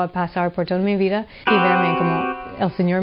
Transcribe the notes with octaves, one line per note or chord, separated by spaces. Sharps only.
C4 F#4 G4 B4